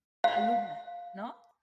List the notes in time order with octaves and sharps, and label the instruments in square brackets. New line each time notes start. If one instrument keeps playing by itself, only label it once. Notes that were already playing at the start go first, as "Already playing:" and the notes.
[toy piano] F5